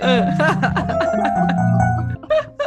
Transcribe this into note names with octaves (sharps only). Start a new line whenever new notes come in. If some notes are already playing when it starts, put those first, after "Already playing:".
F#3 F5
D#3
C3
F2
C4 E5
F5
G#3
G5
F3 F#5
A#2 F#5
F2 F#5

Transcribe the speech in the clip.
うん。